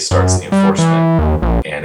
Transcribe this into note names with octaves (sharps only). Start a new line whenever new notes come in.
F#2
G3
E3
D#2
A#1